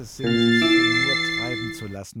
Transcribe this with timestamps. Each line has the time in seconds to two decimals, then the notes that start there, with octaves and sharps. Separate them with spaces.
0.24 A#2 F6 A6 C7
0.61 E3 D6 E6